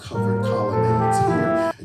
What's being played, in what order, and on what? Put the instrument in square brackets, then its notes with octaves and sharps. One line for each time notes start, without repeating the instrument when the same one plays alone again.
[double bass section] A2 G3 A#3 [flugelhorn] A#4
[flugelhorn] C5
[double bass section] A#2 F3 A3 [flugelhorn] A4
[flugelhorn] G4
[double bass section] G2 F3 A#3 [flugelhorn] E4